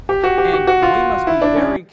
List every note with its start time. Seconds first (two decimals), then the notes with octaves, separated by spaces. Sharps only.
0.09 G4
0.24 F#4
0.38 G4
0.53 F#4
0.67 F#4
0.82 F4
1.27 E4
1.42 D4
1.56 C#4